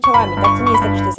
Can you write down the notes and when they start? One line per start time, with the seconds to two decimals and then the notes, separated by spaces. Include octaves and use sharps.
0.04 C#6
0.14 G1 B5
0.37 G2
0.44 C#6
0.59 G1
0.67 C#6
0.74 B5
0.82 G2